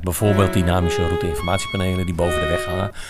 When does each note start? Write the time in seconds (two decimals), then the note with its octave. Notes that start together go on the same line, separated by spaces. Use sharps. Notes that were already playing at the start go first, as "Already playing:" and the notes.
0.20 F#3 E4
0.80 G#4
1.40 C#6
2.20 F#4 D#5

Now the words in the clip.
Bijvoorbeeld dynamische route-informatiepanelen die boven de weg hangen,